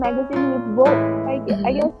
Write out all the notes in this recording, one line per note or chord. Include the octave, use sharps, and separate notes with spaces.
C#4
A#2 F4
A2 E3 G#3 E4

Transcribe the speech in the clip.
magazine with Vogue I, gue- I guess